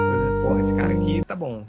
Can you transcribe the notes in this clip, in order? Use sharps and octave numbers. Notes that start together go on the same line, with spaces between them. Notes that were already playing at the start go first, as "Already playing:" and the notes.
Already playing: G2 A#4
G1
G2
F3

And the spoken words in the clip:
Você, Porra, esse cara aqui tá bom.